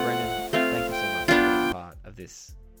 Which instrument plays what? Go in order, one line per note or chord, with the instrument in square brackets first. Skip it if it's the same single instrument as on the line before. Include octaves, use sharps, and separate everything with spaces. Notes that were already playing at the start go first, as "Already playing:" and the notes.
Already playing: [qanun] A3 C4 F4 [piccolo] F#5
[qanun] A3 C4 F4 [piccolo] F5
[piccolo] G5
[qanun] B3 D4 F4 [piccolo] G5